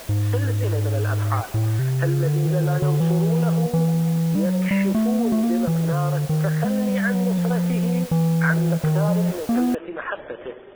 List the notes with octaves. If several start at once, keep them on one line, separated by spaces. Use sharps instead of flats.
G#2
A2
C3
C#3
D3
D#3
D3
D3
E3
E3
G3
F#3
G3
A3
A#3
A3
A#3
E3
D3
D#3
G#3
G3
F#3
F3
E3
D#3
F3
A#3
B3